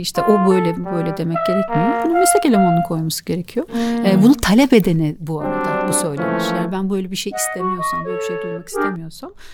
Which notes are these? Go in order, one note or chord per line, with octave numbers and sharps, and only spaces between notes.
F4
A4
G3
E5
A#3
F5
F5
A#3
F#3 G3 C4 D4
E3 F3 A3 A#3 C4 C#4
D#5 F#5
F#4
D#5 C#6
A4 C#5
D4 G4 G#4 A#4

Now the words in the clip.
işte o böyle böyle demek gerekmiyor. Bunu meslek elemanının koyması gerekiyor. Ee, evet. Ee, bunu talep edene bu arada bu söylenir. Yani ben böyle bir şey istemiyorsam, böyle bir şey duymak istemiyorsam